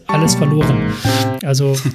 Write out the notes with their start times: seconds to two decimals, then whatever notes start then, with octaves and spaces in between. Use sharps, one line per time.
0.09 G3 A5 C#6
0.25 B2 F#3 A#3
0.61 A1 G#2 E3 G#3 A#3
1.05 A2 C3 C#4 C5 G5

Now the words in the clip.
alles verloren. Also